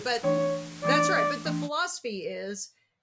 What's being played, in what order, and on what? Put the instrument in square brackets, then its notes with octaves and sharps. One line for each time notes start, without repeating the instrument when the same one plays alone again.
[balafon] E3 A3 D4 [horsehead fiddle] C#5
[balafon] E3 A3 D4 [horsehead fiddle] D5
[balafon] E3 A3 D4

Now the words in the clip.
But that's right. But the philosophy is